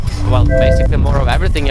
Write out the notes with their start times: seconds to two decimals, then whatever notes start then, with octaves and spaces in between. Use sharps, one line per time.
0.14 G2
0.50 C5 E5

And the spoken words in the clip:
Well, basically more of everything.